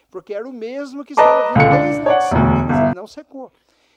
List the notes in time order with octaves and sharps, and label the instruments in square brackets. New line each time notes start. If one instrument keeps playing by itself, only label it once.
[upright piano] B4 D#5 A5 A#5 D6
C#2 D3 C#7
D4
C#5 D5 F#5
E1 D2
G1 E5